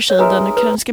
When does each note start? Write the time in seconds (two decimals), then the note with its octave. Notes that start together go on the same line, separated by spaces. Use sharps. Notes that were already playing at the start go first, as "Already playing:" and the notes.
0.10 C#5
0.19 G#3 D#4 A#4 B4 E5
0.57 B4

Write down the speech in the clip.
sig den ukrainska